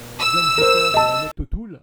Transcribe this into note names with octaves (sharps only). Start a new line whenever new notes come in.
E6
A#4 C5
D#5 A5